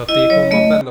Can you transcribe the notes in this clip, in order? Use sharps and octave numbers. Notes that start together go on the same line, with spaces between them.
E4 D#5
D#5
F#3 C#5
A3 D#5